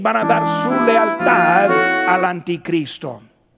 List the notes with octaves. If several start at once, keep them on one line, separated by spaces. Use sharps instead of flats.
E3 G#3 C#4 D4 E4
A#3 D4 E4 G4 B4
F3 A#3 D#4 F4 F#4
C4 E4 F#4 A4 C#5